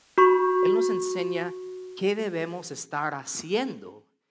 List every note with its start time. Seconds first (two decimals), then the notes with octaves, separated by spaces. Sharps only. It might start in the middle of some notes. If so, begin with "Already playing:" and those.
0.18 F#4 B5 C#6